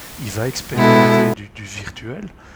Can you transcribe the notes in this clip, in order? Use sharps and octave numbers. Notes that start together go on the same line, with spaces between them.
B2 G#3 B3 E4 A4